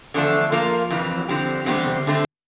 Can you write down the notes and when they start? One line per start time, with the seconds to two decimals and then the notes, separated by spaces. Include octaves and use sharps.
0.14 E2 D3 F3 A3 D4
0.52 F3 A#3 F4 A#4
0.90 F2 C3 E3
1.28 G2 D3 F3 C4 G4
1.66 E2 D3 G3 C4
2.07 D3 A3 C4